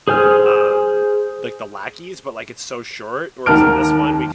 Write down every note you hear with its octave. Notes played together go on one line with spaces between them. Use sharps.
G#4 C5 G#5 F6
D#2 A#3 A#4 A5 F6 D7